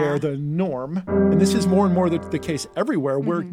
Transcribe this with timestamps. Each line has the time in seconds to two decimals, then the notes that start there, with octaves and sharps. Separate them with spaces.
1.07 F2 G3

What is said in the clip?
where the norm and this is more and more the, the case everywhere, where mm-hmm.